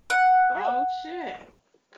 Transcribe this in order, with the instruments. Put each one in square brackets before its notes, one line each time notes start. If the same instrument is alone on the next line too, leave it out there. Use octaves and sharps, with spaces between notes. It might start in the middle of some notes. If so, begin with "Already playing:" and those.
[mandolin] F#5